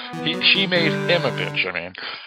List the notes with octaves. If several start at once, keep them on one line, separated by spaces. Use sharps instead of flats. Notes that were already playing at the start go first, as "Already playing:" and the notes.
Already playing: B3
E3
F#3
E3
D3 G3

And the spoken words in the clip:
He she made him a bitch. I mean,